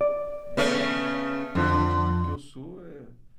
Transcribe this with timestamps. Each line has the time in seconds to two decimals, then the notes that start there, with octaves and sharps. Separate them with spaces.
0.01 D5
0.57 C#3 A3 B3 C#4
1.55 F2 D3 F3